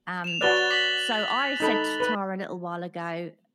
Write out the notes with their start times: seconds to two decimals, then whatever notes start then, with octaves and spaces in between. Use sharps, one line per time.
0.24 E7 F7
0.41 F#4 B4 D5 F#6 A6 G7
0.70 D6 B6 F#7
1.60 D#4 A4 B5
2.00 B4